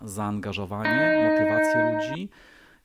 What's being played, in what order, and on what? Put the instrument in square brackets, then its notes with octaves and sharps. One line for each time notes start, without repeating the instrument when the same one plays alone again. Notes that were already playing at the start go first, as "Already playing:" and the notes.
[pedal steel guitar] D#4